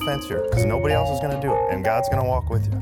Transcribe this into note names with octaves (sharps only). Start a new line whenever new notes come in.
D#4 D#6 D7 F#7
A4 C5
F4 C#5 C#7
C#5 F5 G#5 F7
A#4 C5 G#5 A5
C#5 G5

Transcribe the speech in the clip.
defense here because nobody else is gonna do it, and God's gonna walk with you.